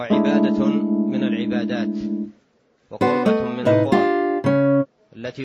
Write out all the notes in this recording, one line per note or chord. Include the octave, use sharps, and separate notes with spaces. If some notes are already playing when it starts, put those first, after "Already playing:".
G#3 A3 D4 E4
B3 D4 F#4 C5
A3 D#5
A2 C3 D#4 B4 D#5
D4 F4 G4
C#3 C#4